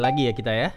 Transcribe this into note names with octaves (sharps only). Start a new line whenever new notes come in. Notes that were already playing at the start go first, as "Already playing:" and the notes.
G5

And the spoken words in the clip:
lagi ya kita ya.